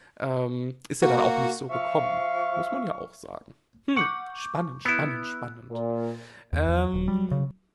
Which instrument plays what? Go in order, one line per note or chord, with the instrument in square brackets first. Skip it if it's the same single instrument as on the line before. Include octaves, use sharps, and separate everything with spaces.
[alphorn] A#3 [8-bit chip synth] F#4
[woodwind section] F3 E5 F5 C#6
[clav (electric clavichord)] F#5 [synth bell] C#6 D6 G6
[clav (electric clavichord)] B3 E4 [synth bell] E6 F#6
[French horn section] A#2
[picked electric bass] E2
E2
D#1
G3
C#3